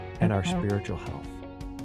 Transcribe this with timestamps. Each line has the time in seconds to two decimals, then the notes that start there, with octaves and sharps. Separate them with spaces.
0.22 F3
0.45 F3
0.51 F#3
0.56 F3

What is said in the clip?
and our spiritual health.